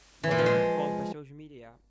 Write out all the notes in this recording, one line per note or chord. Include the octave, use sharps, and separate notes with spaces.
E3
A#2
F3
G#3